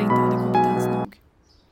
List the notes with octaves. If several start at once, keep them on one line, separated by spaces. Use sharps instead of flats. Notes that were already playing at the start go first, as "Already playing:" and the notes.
Already playing: B1 G#3
B2 B5
B1
B1 G#5
B2